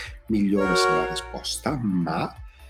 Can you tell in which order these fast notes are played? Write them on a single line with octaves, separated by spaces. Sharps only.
C#5 A#4 F#4